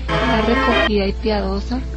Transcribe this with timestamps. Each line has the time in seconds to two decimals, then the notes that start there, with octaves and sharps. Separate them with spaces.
0.08 A2 D#3 G#3
0.20 A3
0.38 G#3
0.52 C4 A4
0.69 E4 G4 D#5